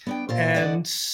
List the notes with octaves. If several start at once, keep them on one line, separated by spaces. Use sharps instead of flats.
B3 D4 G5
A#2 F4 C5
D2 D3 F#4 D5 D#5 F#5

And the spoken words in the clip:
And